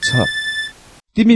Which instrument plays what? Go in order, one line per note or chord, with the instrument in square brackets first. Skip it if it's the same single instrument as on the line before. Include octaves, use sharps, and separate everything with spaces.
[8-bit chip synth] A6